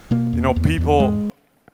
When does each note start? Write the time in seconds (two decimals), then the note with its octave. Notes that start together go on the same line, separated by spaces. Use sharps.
0.11 B2 A#3
0.33 E2
0.56 E2
0.78 E2
1.00 G#2 G#3